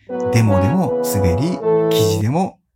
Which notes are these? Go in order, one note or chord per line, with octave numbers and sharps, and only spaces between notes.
A2 F#3 B3 B4
C#4 C#5
C#3 E3 B3 B4
A2 E3 A3 A4